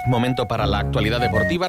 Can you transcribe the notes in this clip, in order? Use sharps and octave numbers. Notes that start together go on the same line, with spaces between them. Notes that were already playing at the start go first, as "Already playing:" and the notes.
Already playing: F#5
C#2 C#3
F#2 F#5
D#5